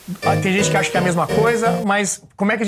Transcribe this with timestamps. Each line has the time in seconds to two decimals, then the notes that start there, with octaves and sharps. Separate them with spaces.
0.23 G#2 D#3 A#3 D5
0.59 F#2 D#3 F#3 B3 B4
0.76 A#4
0.94 D2 D3 G#3 B3
1.29 D#2 D3 F#3 A#3 A#4
1.47 A#4
1.65 F3 A#3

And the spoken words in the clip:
Ah, tem gente que acha que é a mesma coisa, mas como é que a